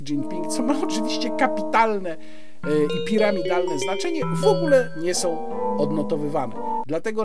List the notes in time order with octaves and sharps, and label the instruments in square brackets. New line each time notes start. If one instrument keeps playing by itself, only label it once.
[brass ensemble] A3 D#4
[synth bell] F3
A#4
C#5
F#4
A#5
G4
E3
C#5
G6
[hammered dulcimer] B2 A#3 G5
G#2 B4 A5
A#3 D4 A#4